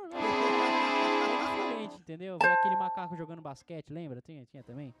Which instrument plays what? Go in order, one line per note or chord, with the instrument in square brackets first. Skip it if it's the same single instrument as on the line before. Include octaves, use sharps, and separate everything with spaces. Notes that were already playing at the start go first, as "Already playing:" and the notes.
[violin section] C4 D4 E4 G#4
[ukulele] C5 A5